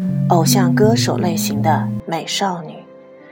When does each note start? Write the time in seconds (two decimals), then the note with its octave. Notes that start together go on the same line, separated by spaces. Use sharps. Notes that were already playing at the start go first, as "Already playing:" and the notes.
Already playing: F#3
0.09 C#3
0.46 B3
0.83 A#2
1.19 G#3
1.56 A#2